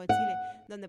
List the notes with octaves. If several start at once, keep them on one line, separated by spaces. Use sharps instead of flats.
F#5